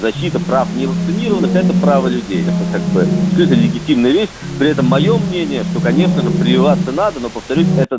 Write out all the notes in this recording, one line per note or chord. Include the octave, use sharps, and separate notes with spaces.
C#3
D#3
F3
F#3
F3 G#3
F#3 A#3
F3 G#3
F3 G#3
D#3 F#3
C#3 F3
G#3
D#3 F#3
F3 G#3
D#3
F3
F#3
F3 G#3
D#3 F#3